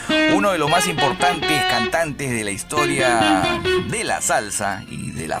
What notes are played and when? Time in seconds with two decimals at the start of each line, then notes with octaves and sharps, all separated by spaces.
0.10 D#4
0.68 A#4
0.76 G#4
0.99 F#4
1.21 G#4
1.43 F#4
2.77 F4
3.00 F4
3.21 D#4
3.44 F4
3.65 F#4